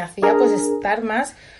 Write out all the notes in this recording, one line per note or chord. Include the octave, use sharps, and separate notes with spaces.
D4 G#4 A#4 A#5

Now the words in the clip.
hacía pues estar más